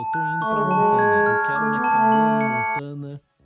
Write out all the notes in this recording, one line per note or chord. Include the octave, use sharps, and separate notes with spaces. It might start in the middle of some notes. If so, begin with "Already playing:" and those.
Already playing: A5
F#6
A3 C#6
G#3
F#3
G#3 A5
G#6
F6
A3 D6
B3
A5
A3
F#7
C#7